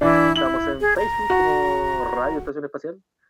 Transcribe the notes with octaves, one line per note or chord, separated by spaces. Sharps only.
E3 D4 E4
E4 F#7
G#4
A#5
F#4